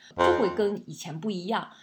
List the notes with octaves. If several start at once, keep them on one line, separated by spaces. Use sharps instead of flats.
F2